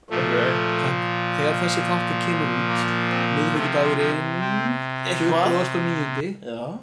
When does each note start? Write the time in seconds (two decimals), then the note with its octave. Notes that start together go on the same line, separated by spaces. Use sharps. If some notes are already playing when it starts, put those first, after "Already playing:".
0.10 A#2 F3 A3
2.69 A#3
3.11 C4
3.54 C3 F3 A3
3.98 F3
4.40 C4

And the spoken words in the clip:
Ok, Þetta, Þegar þessi þáttur kemur út miðvikudagurinn Eitthvað. 2009 já,